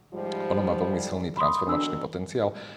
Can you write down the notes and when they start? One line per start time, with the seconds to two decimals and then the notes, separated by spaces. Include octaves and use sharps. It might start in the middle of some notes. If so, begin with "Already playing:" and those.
0.14 G#2 F3 G3
1.37 B5 C6 D#6
1.67 B2 D3 D4 A#4 E6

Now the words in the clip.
ono má veľmi silný transformačný potenciál